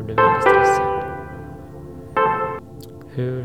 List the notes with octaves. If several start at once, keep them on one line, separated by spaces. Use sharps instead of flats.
A4 C5
G4 B4
A4 C5